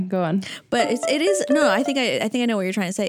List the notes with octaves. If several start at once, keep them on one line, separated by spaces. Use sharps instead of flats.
D4 A4 F5
E5
D5
D5
D5
E5
F5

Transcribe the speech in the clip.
Go on. But it's it is no. I think I I think I know what you're trying to say.